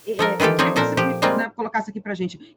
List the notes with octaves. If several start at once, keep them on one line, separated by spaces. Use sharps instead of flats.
F3 A4 A#4
D#3 E3 F4 G4 A4
F3 C4 D#4 C#5 D5
A#2 A4 A#4 C5
F3 G4
G3 G#3 A#3 C4 F4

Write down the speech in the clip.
é eu queria que você me né, colocasse aqui para gente.